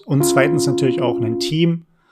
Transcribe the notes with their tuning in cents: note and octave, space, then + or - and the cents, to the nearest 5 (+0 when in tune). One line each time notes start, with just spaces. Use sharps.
C#4 +0 F4 +0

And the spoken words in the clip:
und zweitens natürlich auch ein Team,